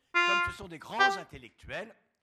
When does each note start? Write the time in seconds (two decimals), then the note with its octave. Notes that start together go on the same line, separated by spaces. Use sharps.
0.15 F4
1.00 G4